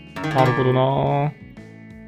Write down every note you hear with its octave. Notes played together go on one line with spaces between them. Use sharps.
F#2
D#3
A2
D#3
A#2